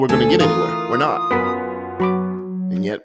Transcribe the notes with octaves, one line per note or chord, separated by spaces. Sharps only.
D2 A4 G#5
E3 F4 A#4 D#6
F#2 B3 A#4 B4 B6
F#3 F#4 B5 D6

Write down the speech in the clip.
we're going to get anywhere? We're not. And yet